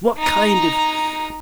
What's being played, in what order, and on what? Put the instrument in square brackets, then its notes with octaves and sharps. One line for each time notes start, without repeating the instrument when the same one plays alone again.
[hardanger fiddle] D#4 A#5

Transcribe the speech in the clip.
What kind of